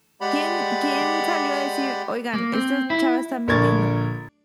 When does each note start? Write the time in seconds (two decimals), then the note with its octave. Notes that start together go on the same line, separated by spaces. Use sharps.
0.21 G#3 G4 D5 F#5 B5
2.34 A#3
2.53 C4
2.90 E4
3.48 A#1 D3 A#4 C#6 G#6 A6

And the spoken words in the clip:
¿quién, quién salió a decir, oigan, esta chava está mintiendo?